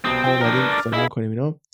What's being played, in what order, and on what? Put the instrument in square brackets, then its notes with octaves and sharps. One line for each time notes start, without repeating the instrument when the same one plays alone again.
[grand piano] C2 B2 D#6 [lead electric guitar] C4
[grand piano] F3 G5
[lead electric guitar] D4 A#4
[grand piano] B4
D6 F6 A6
[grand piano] D#4 G#4 F5 [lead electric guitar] E4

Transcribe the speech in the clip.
ما اومدیم فلان کنیم اینا.